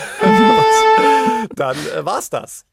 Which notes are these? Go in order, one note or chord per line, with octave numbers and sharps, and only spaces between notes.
A4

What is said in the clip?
und dann äh, war's das.